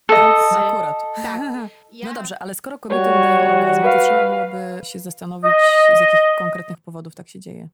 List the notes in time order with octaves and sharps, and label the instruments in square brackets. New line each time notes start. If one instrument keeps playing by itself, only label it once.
[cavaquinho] A4 D#5
[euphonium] G3 [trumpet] F#4 [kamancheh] C#5
[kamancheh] B4 F5
[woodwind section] D#5